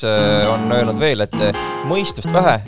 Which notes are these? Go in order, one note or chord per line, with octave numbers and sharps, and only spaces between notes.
D2 G2 D3 G#3
G2 A3 F#5
A2 E3 A#3
F4 G#4 C5 G5
E3 G#4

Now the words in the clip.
äh, on öelnud veel, et äh, mõistust vähe,